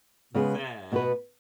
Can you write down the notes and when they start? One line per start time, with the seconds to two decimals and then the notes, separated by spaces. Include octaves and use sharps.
0.34 C#3 G#3 B3 G#4 B4
0.92 B2 B3 F#4 B4